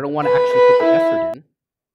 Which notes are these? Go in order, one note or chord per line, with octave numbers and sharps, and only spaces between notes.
B4
B4
E4